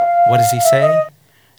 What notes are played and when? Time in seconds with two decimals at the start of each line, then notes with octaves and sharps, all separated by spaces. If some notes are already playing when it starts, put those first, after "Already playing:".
Already playing: F5
0.64 E5
0.82 D#5